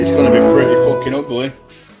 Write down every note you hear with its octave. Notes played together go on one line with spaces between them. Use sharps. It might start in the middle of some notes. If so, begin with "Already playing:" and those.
Already playing: F#2 E3
A3 C#4
C#4
B2 E4
B4
B2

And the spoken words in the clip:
It's going to be pretty fucking ugly,